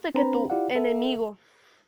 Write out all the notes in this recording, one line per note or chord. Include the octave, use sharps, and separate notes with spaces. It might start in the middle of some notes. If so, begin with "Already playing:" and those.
C4 D4 B4 C5 A#5 B5
E4 F4 G4 D5 F5 F#5
A4 A#4 E5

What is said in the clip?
de que tu enemigo